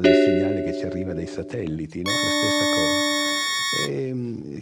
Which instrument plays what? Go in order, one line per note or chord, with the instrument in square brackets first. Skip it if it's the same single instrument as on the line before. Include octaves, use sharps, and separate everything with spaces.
[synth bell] D4 F#4 G4 C#5 E5
[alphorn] D4 [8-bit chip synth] C#6 A6 A#6